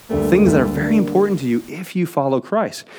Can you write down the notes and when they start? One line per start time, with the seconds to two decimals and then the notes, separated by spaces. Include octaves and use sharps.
0.09 D2 D3 G3 A3 A#3
0.45 D2 D3 G3 A3 A#3
0.82 D3 G3 A#3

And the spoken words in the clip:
things that are very important to you if you follow Christ.